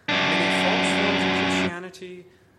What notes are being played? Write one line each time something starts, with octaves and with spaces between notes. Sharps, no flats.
F#2 D4